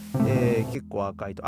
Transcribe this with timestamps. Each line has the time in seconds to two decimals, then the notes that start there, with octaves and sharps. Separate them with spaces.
0.14 C3
0.20 A3
0.25 A2
0.30 C3
0.36 B2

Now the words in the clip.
えー、結構赤いと。